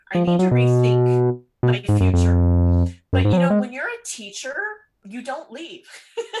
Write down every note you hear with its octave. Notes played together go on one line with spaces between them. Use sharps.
F3
F3
F#3
B2
B2
G#2
F#2
F2
F#2
G#2
F#3
F3
G#3